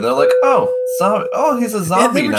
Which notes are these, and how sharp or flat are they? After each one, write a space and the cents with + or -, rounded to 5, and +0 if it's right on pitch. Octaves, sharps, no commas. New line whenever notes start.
B4 +35